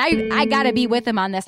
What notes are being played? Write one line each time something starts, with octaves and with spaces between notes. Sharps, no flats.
A3